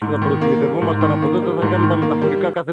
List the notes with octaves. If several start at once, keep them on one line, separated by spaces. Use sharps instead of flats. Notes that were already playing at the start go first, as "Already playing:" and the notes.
G#2
D#3
A#3
G3
G#2
D#3
A#3
G3
G#2
D#3
A#3
G3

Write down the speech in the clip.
και θα προμηθευόμασταν από εδώ δεν θα είχαμε τα μεταφορικά κάθε